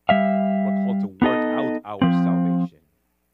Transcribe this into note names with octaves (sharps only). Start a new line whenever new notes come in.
G3 E5 F5
B3 D#4 A4 D#5
F3 C4